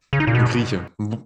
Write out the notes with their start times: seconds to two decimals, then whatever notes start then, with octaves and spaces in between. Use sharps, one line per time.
0.13 C#3
0.20 D#4
0.27 A#2
0.35 B2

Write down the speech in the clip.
Ein Grieche,